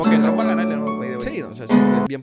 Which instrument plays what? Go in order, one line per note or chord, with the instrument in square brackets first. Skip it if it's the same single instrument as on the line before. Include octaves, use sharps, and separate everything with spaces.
[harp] A2 F#3 A3 D4 E6
D6
C#6
D2 D3 G#3 B3 D4